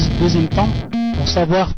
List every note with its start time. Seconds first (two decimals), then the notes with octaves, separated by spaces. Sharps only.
0.01 D1 G1 A2 C3
0.22 G2 B2
0.51 G#1 C#2 A#2 D#3
0.93 A#3
1.14 E2